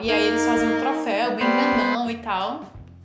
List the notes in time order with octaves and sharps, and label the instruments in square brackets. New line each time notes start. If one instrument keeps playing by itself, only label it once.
[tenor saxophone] A#3 [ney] D#4
[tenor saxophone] G3 [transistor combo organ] B3 C5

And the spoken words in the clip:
E aí eles faziam um troféu bem grandão e tal.